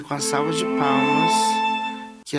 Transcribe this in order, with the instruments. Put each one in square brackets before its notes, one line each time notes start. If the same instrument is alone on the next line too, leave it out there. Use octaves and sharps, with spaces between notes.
[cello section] A3 C4 A4
[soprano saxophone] A5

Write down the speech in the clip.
com a salva de palmas que